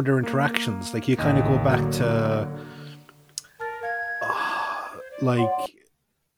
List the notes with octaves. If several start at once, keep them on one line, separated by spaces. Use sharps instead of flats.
A#3
A1 D#2 C#3 D#5
D3 F#3 A#3
A#4 A5 F6 A6
F5 G#6
C5
D5
C#5 F#5 C6